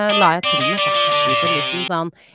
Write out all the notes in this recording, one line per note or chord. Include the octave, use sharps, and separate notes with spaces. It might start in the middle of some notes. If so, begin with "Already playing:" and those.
D4 D#5
C4 D5
G#3 D#5
G3 D5
F3
D3
A#2
C3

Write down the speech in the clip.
la jeg til og med faktisk ut en liten sånn